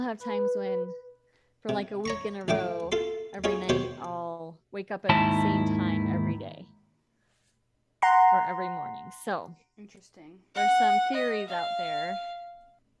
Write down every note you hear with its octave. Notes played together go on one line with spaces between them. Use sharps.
B4
C3
C#5 A#5 C#6
A1 A2 A3 G5 D6
F4 A4 C6
D#4 F4 G#4 C#5
B2 D#3 G4 C5 C#5
D#2 G#2 D#3 E4 A5
F#5 A#5 C6
F#5
D#5
F5